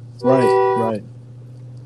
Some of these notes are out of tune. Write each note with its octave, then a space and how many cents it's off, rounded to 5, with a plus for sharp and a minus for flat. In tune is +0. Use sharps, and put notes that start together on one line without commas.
G4 -35 B4 -15